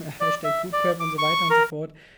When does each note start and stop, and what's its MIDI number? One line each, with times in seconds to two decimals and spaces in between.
0.20 0.35 74
0.44 0.62 76
0.73 0.91 74
1.00 1.14 86
1.18 1.48 85
1.50 1.63 70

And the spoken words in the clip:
Hashtag Food Prep und so weiter und so fort.